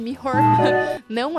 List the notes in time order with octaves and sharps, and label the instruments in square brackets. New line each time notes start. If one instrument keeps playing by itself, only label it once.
[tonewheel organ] A#2 G#3 D#4 [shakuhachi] A5
[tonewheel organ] F#4 D#5 F#5 [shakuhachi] D5